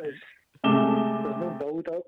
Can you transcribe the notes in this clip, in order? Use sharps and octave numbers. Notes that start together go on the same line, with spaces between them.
C3 G#3 A3 D6 E7 G7